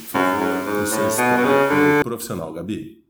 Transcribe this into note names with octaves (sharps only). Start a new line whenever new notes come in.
F#2
F#2
G#2
A2
B2
B2
C#3
D3